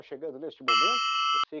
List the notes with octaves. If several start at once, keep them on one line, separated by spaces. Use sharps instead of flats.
D6 E6 C7 E7 F#7 G7